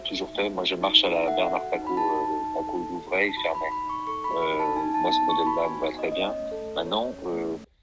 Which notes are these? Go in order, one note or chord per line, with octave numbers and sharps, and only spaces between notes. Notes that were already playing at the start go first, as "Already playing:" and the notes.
Already playing: F#4 E5
D#4
A3
F#4
D#4
D#4
E5
A4 F#5
F#4
D#4
B5
F#4 A5
D#4
D#4
A4
F#4
D#4
A5
F#4 B5
B5
D#4
B5
D#4
C#6
A4 C#6
B5
F#4
B5
D#4
A5
D#4 G#5
A5
B3
A5
B3
C#6
F#4 B5
G#5
D#4
B3
D#5
D#5
C#4 C#5
A3
A4
A3
G#4 C#5
C#4
A3